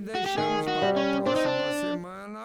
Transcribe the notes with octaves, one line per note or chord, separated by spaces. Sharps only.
F#4
G4
D#3 G#4
F#4
G3
C#4
C4 D4
D#4
D4